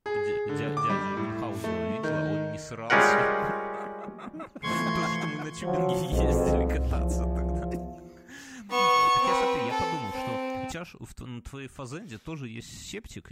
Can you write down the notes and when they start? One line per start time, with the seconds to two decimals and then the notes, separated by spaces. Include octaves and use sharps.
0.06 G#4
0.49 D3
0.77 D6
0.90 G3
1.17 A2
1.64 A3
2.03 D#3
2.90 G3 G#3 C#4 F4 A#4 F#5
4.63 E3 F3 A3 C6 C#6 G#6
5.62 F3 F#3
6.12 B1 F2 G#2 B2
6.48 C2
6.89 E2 F3
8.69 B3 C#6
9.22 C4 B4
9.70 A4
10.12 C4